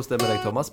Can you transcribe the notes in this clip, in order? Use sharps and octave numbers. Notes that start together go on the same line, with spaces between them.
F#4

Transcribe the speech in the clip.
hvordan det er med deg, Thomas,